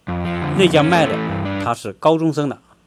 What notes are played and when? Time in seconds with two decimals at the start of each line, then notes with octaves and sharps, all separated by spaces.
0.08 F2
0.25 F3
0.42 D3
0.59 F2
0.76 C#4
0.95 A3
1.12 E3
1.29 G2
1.45 D4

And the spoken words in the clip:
那家卖的他是高中生的，